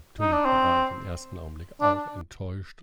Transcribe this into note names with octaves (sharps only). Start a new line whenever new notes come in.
D#4
D4
C4
D4